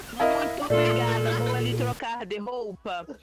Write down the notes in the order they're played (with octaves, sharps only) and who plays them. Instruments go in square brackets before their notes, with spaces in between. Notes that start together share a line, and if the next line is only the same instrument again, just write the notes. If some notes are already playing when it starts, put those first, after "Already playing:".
[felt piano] E4 A#4 D#5 [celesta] F5
[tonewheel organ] A#2 [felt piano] A3 F4 [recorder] A4 [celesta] D5